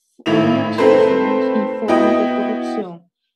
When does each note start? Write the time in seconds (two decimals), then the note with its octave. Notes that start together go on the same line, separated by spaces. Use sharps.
0.26 G#1 A2 D#3 E4 F7
0.78 D#3 A3 C4 A4 B4 C5
1.88 B3 E4 F#4 D#5 G5